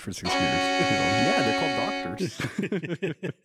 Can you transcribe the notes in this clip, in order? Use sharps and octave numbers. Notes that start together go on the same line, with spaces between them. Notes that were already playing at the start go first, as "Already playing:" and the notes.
C#4 F#4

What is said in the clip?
for six years. All, yeah, they're called doctors.